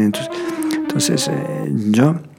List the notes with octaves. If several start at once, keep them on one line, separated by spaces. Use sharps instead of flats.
D#4
E4
F4
E4
D#4
D4
C4
C#4
C4